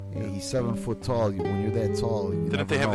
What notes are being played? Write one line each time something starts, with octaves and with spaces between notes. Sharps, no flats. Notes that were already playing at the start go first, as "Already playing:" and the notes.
Already playing: G2
C#4
G3
G2
G#4
G2 G4
G#3
E3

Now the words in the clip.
Hey, he's seven foot tall. You- When you're that tall, you Didn't never they have know.